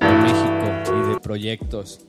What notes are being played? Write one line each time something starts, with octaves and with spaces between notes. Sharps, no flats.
G2 E3 A3 D4 E4 F#4
F#4